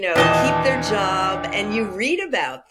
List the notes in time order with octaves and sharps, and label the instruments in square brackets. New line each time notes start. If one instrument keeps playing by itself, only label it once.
[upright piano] D#2 A#2 E3 [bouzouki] D4 D#5 A5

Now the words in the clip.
know, keep their job. And you read about